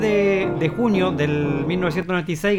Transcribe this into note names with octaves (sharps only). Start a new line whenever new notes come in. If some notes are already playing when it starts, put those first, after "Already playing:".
Already playing: D#2 D#3
D5
G4
C2 C3 D#3 F4
F1 F2 D3 F3
F1 D#2 D#3